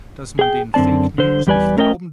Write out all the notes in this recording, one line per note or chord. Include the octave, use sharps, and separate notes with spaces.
G#4 G5
F#2 D3 C4 D5 A5
D3 C5
E2 G3 G4 B4 D5 G#5
A3 C#4 A#4 C#5 D#5 G5